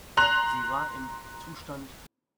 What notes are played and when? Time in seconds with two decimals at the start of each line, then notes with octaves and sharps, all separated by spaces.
0.17 A#5 C6 F#6 F7